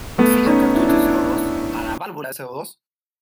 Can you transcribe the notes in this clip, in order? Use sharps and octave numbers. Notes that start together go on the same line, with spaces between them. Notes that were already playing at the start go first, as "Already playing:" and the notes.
A3 B3
C#4 D#4
D4 E4
D4 E4